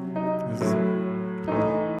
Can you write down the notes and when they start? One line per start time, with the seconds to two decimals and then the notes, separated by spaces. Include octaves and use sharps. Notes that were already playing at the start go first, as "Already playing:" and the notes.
Already playing: C3 F#3
0.16 D#4
0.61 A2 F#3 E4
1.48 A2 E3 D#4